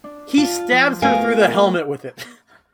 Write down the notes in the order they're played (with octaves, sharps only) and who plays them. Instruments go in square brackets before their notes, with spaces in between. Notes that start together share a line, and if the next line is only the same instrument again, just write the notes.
[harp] D4
[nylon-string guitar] F4 [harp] A5
[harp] F3
[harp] A3 B3 F#4 [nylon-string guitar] A#4 F5 G#5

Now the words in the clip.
He stabs her through the helmet with it.